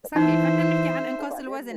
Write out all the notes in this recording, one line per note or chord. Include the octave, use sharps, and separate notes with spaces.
E3 D#4 C5 E5